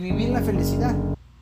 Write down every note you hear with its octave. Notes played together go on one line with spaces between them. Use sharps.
F#1
F#2
F#1
D3